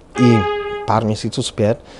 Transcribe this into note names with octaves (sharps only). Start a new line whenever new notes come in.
G#4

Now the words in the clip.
i pár měsíců zpět,